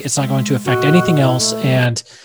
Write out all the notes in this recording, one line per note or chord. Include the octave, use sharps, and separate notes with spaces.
G#3 E5
A#2 F#4 A4 D#5
E4
A3
G3 G4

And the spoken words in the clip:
It's not going to affect anything else. And